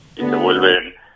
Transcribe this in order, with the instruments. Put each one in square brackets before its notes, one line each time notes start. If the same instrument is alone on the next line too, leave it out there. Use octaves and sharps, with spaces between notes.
[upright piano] D3 A3 D4 G4 [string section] B3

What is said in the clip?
se vuelven,